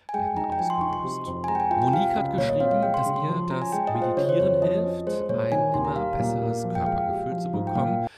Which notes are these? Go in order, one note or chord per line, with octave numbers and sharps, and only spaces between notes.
G#5
G#3 G5
D#4 A#5
G5
F3 G#5
C6
D#4 C#6
C6
C3
F2
G#5
G#3 A#5
G5
G#5
F4 G5
G5
C3 F5
C#2
A#2 C#5
D#5
C4 F5
F5
G#3 G5
C6
C#3
C6
F3
C#4 A#5
G#5
G#3 G5
D#5
F4
C5
C#3 C#5
C5
F2 C#5
F3 D#5
C#4
G#3 C5
A#2 C#5
D#3 G#5
D#2 C6
A#5
G3 F5
A#2
A#3
F3
G5
G#3 F5
G4
F3
G#2
G5
A#2 F5